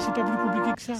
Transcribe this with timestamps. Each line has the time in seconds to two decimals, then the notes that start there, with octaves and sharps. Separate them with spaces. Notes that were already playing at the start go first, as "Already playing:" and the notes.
Already playing: A#3 D4 F4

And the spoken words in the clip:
C'est pas plus compliqué que ça.